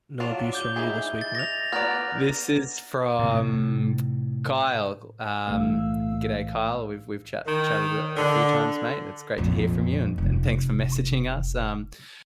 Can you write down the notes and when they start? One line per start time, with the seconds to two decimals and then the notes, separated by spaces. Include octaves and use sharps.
0.20 F#3 D4 F4
0.53 D6 G6 G7
0.76 D#4 E4 G#4
1.21 A6
1.35 A#6 F7
1.72 B3 D5 A#5 F6
3.19 A2 C3
5.46 B1 A2 E3 A3 F5 E6
7.45 D#3
8.17 D3
9.38 A#1 F2
10.18 F1